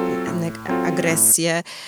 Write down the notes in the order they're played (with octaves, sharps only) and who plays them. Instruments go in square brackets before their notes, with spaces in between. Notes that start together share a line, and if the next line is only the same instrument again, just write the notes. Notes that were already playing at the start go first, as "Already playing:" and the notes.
Already playing: [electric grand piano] F#3 C4 F4 A4
A2
F#3 C4 F4 A4
A2